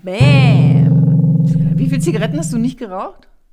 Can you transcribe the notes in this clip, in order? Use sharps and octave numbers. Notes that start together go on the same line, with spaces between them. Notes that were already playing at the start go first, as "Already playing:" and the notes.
C3 D#3 F3